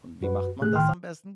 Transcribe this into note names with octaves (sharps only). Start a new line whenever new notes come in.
F#2 F#4 B4
A2 C#3 A3 G#4 F#6
C2 A2 D#3 G5 C6 F6